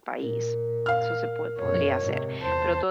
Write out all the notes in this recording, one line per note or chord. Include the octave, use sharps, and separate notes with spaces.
A#2 A#4
F5 F6
F#2 B2 C#5
G#2 C3
E2 C5 A5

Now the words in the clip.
país. Eso se podría hacer, pero todo